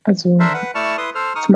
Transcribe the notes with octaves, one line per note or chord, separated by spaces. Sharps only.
D4 A4 A#4 C5 E5
B4 F#5
A3 E4 D5 A5 C#6 F6
E4 B4 C6 D#6
A4 C5 F6
D#4 C#6 D#6 F6